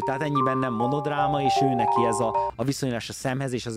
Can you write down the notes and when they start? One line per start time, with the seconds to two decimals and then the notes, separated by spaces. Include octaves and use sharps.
0.02 G4 A#5
0.35 D6
0.40 G4 C6
0.80 D5 G#5
1.18 D5 G5
1.45 G5
1.56 G4 F5
1.79 G#5
1.88 A#5
1.95 G4 C6
2.34 D5 A#5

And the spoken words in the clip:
tehát ennyiben nem monodráma, és ő neki ez a, a viszonyulás a szemhez és az